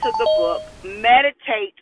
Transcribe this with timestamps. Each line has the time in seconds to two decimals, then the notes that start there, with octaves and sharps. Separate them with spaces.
0.02 A5
0.14 A5
0.26 D#5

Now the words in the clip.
to the book, meditate